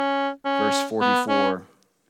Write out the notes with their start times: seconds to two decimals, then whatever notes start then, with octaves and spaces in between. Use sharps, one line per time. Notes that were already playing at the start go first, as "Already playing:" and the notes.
Already playing: C#4
0.45 C#4
1.01 B3
1.29 C#4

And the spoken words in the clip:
Verse 44,